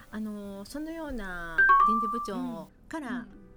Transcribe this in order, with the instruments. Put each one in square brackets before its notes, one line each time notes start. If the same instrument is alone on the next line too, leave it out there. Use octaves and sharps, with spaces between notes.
[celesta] G6
C#6
D6